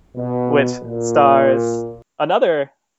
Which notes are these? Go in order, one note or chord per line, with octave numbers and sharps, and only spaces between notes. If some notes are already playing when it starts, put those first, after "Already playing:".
B2
A#2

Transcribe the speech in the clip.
which stars another